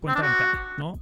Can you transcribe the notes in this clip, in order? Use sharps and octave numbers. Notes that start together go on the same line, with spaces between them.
C4
D4
F#4